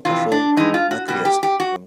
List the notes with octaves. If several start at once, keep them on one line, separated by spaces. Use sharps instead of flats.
F2 C3 E3 F4
D4
G2 E3 G#3 D#4
F4
F#4
B2 G3 A#3 F#4
G4
G4
F#4